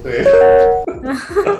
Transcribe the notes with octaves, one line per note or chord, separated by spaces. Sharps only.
C#5
A#4
F#5